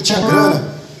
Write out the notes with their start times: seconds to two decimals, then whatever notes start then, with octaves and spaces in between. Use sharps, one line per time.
0.10 G#3
0.16 F#3
0.22 A3
0.29 D4